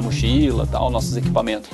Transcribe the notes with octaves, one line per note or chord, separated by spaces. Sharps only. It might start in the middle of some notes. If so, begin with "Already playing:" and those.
Already playing: C3
D3
C2
E3
C2
D3
C3
F3
C3
F3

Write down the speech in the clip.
mochila, tal, nossos equipamentos.